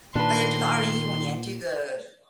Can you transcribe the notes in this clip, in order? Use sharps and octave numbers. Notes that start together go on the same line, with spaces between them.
A#2 D#3 D4 B4 C6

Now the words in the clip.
大家知道，二零一五年这个